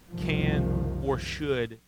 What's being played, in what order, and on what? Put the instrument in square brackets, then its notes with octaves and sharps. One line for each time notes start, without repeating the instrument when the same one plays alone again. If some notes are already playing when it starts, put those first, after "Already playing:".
[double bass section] F#1 C2 D#3 F3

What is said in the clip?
can or should